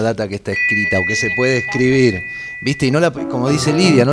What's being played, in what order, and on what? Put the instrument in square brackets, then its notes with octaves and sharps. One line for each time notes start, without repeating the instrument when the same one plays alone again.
[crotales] B6 D#7
[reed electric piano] C#4 E4
F2 B2 G4 E5 D6
D4 E4 F4 A#4 E5 F5
C#3 G3 E5